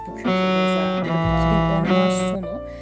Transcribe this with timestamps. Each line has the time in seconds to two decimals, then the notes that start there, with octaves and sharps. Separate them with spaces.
0.25 F#3
1.05 E3
1.87 F#3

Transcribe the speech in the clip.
bu kültürde özellikle de bu 2010'lar sonu